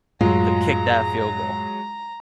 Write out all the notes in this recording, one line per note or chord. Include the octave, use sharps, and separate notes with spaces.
F#2 A2 F#3 G#3 F4 A#5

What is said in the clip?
to kick that field goal.